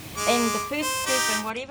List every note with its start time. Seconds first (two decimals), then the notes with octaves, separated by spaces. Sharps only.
0.17 G#3 D6
0.82 C5
1.06 D#4 G4